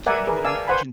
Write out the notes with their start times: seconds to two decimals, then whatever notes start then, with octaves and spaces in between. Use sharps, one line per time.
0.06 A#4 B4 D5 E5 F#5 G#5
0.27 G#4 A#4 B4
0.45 D5 F5 G#5 A5 E6
0.68 B4 C5 F#5 G#5 B5